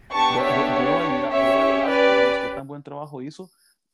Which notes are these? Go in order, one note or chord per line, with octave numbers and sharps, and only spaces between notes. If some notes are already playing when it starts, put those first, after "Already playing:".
B3 D4 G4 A5 C#6
C#5 E5
C#5
C#4 G4 C#5 E5
B4 D5